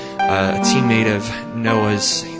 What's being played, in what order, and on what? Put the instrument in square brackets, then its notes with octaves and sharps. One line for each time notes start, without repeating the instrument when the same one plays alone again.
[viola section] G3 [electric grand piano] G5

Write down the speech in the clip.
Uh, a teammate of Noah's,